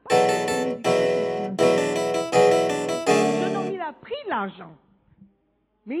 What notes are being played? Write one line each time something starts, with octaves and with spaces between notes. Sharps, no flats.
E2 B2 F#3 A4
A4
A4
E2 B2 F#3 E4
E2 B2 F#3 E4
D4
E4
E4
E2 B2 F#3 G#4
E4
D4
E4
F#2 D3 A3 D4 G#4